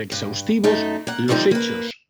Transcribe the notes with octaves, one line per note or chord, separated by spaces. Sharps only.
G2
F#2 A3 D#4
A#3 F#5
D3 D#3 F3 G3 D#4 E4
A#3 B4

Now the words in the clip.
exhaustivos, los hechos